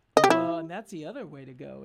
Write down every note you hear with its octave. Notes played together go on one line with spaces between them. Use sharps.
D#5
G4
E4